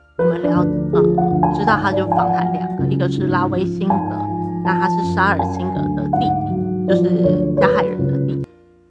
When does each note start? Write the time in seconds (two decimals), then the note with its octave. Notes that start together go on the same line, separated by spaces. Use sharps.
0.18 F3 B4
0.43 D4
0.55 D2
0.93 F3 G#4
1.18 F#5
1.31 D2
1.43 G#5
1.67 G#2 G#5
1.92 D5
2.05 F3
2.12 G#5
2.17 F#5
2.42 F#3
2.79 C#2
3.16 G#2
3.53 F3
3.90 G#2 G#5
4.28 F3
4.64 F3 A5
5.02 F#2
5.39 F#3 G#5
5.76 D2
6.13 G#2 F#5
6.50 F#3
6.88 F3 D5
7.24 D2 C#5
7.57 C#5
7.61 F#3 B4
7.99 C#2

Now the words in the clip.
我们聊呃，知道他就访谈两个，一个是拉威辛格，那他是沙尔辛格的弟弟，就是加害人的弟弟。